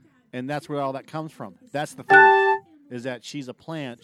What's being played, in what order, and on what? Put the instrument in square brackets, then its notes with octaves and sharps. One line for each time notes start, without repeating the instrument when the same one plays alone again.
[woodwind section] G4 A5 [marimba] G5 F#6